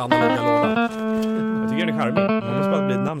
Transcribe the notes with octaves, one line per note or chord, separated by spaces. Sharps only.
D#4
A#3
C4
D4
A3
A#3
A3
G3
A3
G3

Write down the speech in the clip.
analoga låda. jag tycker den är charmig. Mm. Hoppas bara att det blir ett namn